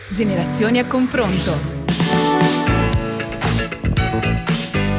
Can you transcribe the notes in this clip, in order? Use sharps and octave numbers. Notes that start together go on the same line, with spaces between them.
D3 F#3 B3
D2 C#3 E3
E3 B3 D4 F#4 A4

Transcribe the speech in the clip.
Generazioni a confronto.